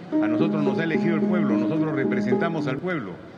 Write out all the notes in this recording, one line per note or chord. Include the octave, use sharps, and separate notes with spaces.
D#4
G#3
G#4
G#3
G#3
D#4
D#4
G#3
G#4
D3